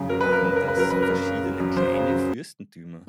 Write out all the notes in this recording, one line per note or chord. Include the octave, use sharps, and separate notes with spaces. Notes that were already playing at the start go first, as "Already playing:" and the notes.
Already playing: F#2 C#3
F#3 A#4
B4
F#2
A#4
F#2 B4
C#3 A#4
B4
F#3 A#4
F#2 B4
A#4
F#2
C#3
F#3
F#2
F#2 C5
C#3
F#3